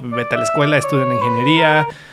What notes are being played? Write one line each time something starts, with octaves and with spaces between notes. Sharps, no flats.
D5
E5
D5
C#5
B4
A#4
A#4